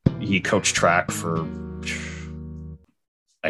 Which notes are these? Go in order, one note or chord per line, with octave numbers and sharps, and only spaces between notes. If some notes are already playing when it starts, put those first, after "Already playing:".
B2 E3 G3 A#3
F#2 B2
G1 F#2
G#2 D#3 A3
D#2 F#3 A#3